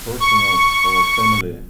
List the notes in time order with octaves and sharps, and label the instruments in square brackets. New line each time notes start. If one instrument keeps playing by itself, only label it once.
[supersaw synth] C#6